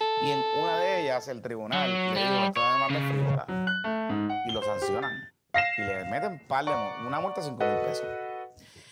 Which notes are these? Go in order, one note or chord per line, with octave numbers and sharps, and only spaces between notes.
A4
F#3
G3
C#5
C#3
F#3
F#6
A3
G#2
F#5
G7
C5
G4
A6
F5 A#6 C7 E7
D5 F#5 A#5 C#6
F#4 A4 B4 D#5 F#5